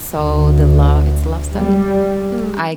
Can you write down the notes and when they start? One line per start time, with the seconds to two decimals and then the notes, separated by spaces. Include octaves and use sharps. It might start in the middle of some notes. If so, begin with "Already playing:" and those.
0.15 D2
1.54 G3